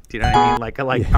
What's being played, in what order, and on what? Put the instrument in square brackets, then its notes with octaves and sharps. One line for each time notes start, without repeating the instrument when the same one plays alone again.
[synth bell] F#5
[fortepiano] B2 B3 G#4 [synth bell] G#5